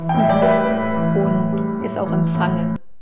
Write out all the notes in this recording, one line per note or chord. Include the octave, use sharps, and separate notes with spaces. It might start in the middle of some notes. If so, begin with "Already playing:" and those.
Already playing: E3
G5
A2
E5
D5 G5
G3 B4 E5
A2
E3
A2
G3
A2
E3
A2